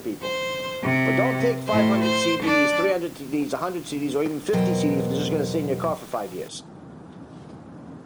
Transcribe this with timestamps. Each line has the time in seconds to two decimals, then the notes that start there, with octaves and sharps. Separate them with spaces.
0.22 C5
0.83 C3
1.68 A2 C5
2.01 C5
2.43 D4 D5
4.53 E2 B2 F#3 A#4 C5 G5